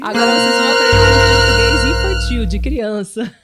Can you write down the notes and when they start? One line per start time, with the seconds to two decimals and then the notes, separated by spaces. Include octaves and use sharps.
0.15 A#3 A#4 C5 F6 F#6
0.92 A#1 G2